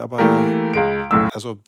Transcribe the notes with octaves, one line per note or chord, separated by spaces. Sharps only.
E3 A3 A#3 G4 A#4
C#2 G#3 D7
F#1 B1 A2 E6